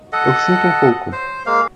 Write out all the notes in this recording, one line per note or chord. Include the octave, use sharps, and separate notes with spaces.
A4 D#5 F#5
C5
G#3 A#3 F5